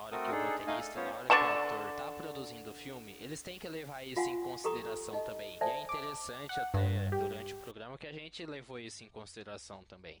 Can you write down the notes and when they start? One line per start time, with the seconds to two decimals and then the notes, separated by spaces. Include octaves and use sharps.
0.11 A3 C4 F#4 A4 A#4 D#6
0.31 D4 D#4 G#4 A4
0.67 A3 D#4 D#5 F5 G#5
0.80 A4
0.96 B3 C#4 F4 C5 C#5
1.30 D3 D5 A5 C#6
4.16 D#4 F4 F5 F#5 G#5 C6
4.64 G4 A4 A#5 C#6 D#6
5.13 D#4 D#5
5.61 A4 C5 D5 E5 G#5 A5
5.89 D6
6.49 F#5
6.74 G2
7.12 G4